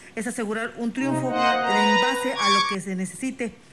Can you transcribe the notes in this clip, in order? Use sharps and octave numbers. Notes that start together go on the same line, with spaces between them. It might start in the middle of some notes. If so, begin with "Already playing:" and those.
C3 D#4
A#3 C5 D#5 F#5
B4 A#5
C#6 D6 G#6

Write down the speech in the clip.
es asegurar un triunfo en base a lo que se necesite,